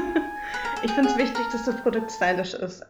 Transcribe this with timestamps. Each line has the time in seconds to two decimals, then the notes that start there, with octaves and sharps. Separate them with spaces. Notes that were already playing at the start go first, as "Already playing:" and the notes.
Already playing: G#5
0.54 B4
0.65 A#4
0.76 A4
0.88 G#4 G5
1.03 G#4 F#5
1.19 A4 G#5
1.35 A#4 A5
1.51 G#5
1.66 G5
1.97 A5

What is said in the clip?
ich finde es wichtig, dass das Produkt stylisch ist.